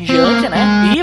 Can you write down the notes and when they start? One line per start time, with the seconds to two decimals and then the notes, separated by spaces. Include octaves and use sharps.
0.09 C4
0.24 A#3
0.55 G#3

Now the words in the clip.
em diante, né? E